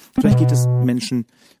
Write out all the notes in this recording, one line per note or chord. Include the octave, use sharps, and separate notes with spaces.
C4
G#3
B2